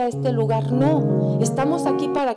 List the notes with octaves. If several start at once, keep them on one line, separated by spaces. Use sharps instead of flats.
C#3
C#3
D#3
G#3
F#3
A#3
C#4
F#4